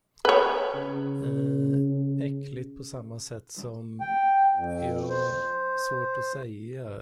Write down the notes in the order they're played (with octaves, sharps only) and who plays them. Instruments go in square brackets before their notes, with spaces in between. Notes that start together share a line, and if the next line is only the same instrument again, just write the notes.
[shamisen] B4 C#5
[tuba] C#3
[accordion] G5
F2
C5